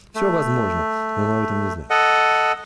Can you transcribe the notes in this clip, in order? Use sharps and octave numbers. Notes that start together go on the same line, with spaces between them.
A3
A4 D#5 F#5